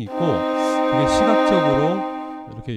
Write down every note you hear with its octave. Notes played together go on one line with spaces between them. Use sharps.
C4 D#4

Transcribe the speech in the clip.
있고 그게 시각적으로 이렇게